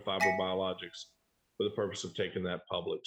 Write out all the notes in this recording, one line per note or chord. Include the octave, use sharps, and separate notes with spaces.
E5 G#5 A#6 B6 C#7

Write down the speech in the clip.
fibrobiologics for the purpose of taking that public.